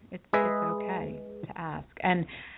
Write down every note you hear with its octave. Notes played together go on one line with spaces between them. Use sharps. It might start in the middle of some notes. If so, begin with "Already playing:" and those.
G#3 G#4 B4 D#5 E5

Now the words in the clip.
It's it's okay to ask. And